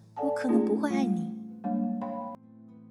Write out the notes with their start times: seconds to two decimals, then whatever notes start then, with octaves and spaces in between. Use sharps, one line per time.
0.17 A4 D5 F#5 G#5 A5
0.49 A3 B3 C#4 D#4 F4 G#4
0.90 G3 A3 F4
1.64 G3 G#3 A#3 D4 C#5
2.02 C#5 F5 G5 B5 C6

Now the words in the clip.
我可能不会爱你。